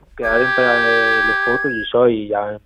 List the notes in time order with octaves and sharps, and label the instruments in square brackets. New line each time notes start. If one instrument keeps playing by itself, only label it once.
[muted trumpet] G4 [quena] G#6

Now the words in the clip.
quedaren per les fotos i això, i ja